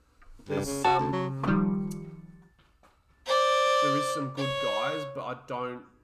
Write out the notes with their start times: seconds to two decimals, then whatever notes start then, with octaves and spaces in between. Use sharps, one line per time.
0.49 G2
0.65 C#3
0.85 F#4 A5
0.99 D2
1.12 F#3
1.47 D#3 F3 G3
3.26 C5 D5
4.37 C#5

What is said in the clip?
There's some there is some good guys, but I don't